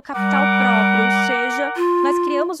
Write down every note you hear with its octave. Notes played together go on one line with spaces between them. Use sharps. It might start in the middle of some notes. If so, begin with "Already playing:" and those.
G3 A#4 F#5 D6
F4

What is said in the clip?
capital próprio, ou seja, nós criamos